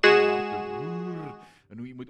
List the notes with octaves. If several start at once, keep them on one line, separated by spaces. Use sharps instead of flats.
G#3 F#4 G#4 E7